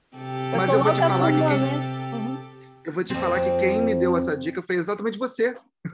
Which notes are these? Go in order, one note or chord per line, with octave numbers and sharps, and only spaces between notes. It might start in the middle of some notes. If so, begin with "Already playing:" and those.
C3 G4 A4
F2 C4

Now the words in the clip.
Mas tô eu vou te falar que quem- Uhum. Eu vou te falar que quem me deu essa dica foi exatamente você.